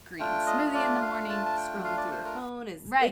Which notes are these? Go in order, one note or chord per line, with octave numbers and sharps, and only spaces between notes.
A3 D4 F4 G5
D#5
F5
D#5
D5
F5
A5
A5
G5
F5
D5
C5
A#4